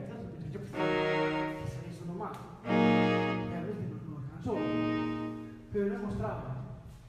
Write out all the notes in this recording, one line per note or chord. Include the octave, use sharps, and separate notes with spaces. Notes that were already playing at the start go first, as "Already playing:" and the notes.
D#3 F#3 D#4 A#4
A#2 F#3 A#3 D#4 G#4
A#2 G#3 D#4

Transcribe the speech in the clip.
Entonces, yo, ¿qué es eso nomás? Realmente no, no alcanzó. Pero yo le mostraba